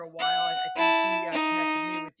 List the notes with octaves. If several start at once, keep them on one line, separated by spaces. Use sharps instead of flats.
F#5
E4 A5
D#4